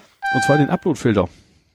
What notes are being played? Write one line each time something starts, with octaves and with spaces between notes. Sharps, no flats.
G5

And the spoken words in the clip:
Und zwar den Uploadfilter.